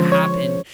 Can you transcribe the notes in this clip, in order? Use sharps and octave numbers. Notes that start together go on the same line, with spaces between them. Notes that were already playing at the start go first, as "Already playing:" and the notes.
Already playing: D3 F3 G#3 C#4 C5
C#5